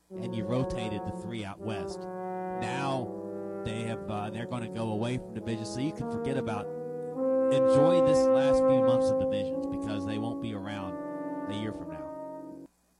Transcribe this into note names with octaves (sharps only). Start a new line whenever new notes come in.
A2 F3 F#3
A2 E3
G3
F#3
G#2 E3
G3
F#2 D3 F3
F#3
A2 E3
G#3
G2 D#3 A#3
B3
A2 E3 C4
G#2 D#3
G2 E3 C#4
F#2 C#3 E3 D4
F#2 C#3 E3 D#4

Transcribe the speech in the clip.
and you rotated the three out west. Now they have uh, they're going to go away from divisions, so you can forget about enjoy this last few months of divisions because they won't be around a year from now.